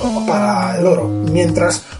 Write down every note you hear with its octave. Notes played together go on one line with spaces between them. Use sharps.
B3
A3
G#3
F#3
F3
G#2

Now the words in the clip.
para el oro, mientras